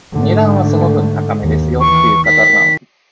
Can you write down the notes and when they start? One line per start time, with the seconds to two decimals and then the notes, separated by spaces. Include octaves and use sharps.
0.14 G#2 D3 A3
1.43 D#2
1.80 E3 C#6
2.25 D#3 B6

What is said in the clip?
値段はその分高めですよっていう方なの